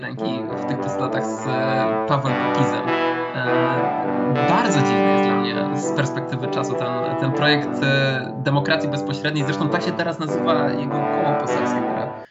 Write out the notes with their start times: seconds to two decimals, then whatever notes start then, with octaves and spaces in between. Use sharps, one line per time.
0.17 A2
0.47 G2 B2
0.76 G2
1.07 A2
1.36 A2
2.26 G2 B2
2.85 B2 E3
3.45 B2 E3
3.74 A2 D3
4.04 G2 B2
4.33 A2 D3
4.63 D3 G3
5.52 D3 G3
5.82 B2 E3
6.41 D3 G3
6.72 B2 E3
7.30 A2 D3
7.60 G2 B2
7.90 A2
8.50 G2
9.39 G2
9.68 A2
10.27 G2 B2
10.87 A2 D3
11.46 G2 B2
11.76 A2